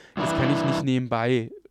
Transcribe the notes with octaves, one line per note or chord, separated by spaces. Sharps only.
G2 E3 D4 E4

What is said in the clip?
Das kann ich nicht nebenbei